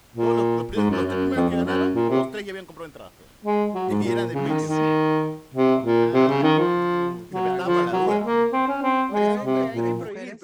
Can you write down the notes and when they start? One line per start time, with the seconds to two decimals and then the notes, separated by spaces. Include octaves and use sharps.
0.16 A#2
0.76 G#2
0.90 F#2
1.05 F#2
1.36 F2
1.50 F2
1.65 F#2
1.95 A#2
2.10 C3
3.45 G#3
3.74 F#3
3.89 G#2
4.04 A#2
4.34 C#3
4.48 D#3
4.64 D#3
5.54 C3
5.84 A#2
6.14 C3
6.28 C#3
6.43 D#3
6.59 F3
7.33 F#3
7.63 F3
7.92 F#3
8.07 G#3
8.23 A#3
8.53 C4
8.68 C#4
8.83 C4
9.12 G#3
9.42 C3
9.72 A#2